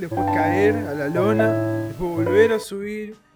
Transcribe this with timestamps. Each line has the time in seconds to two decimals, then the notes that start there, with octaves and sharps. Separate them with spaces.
0.11 A2
0.16 G2 G5
0.28 A5
0.39 G5
1.16 B2
1.22 A2
1.39 E5
2.17 A2
2.26 G2 B4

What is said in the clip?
después caer a la lona, después volver a subir